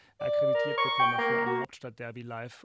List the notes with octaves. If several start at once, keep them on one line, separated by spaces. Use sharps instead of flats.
D5
A#4
C#6
G5
A#3
F#4